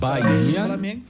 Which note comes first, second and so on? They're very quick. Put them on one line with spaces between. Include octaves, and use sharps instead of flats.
A3 F3 D#4 A#4